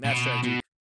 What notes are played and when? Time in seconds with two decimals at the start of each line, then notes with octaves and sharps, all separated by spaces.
0.04 A#2
0.10 B2
0.43 B2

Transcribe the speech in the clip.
that strategy.